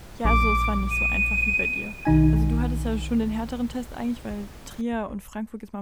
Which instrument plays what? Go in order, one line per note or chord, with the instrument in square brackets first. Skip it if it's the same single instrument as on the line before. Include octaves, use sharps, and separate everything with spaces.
[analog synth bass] A#1 [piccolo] D6
[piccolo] D#7
[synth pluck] B1 D#3 D#4 G#5